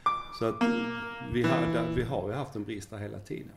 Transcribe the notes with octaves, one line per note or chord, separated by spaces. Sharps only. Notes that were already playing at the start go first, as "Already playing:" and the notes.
D6
A#3
E3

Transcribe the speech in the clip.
Så att vi har, vi har ju haft en brist där hela tiden.